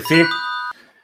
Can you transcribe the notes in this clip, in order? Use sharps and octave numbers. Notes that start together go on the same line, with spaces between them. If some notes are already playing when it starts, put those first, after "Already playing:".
B5
F#6
G6
D#6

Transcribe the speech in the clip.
Sí,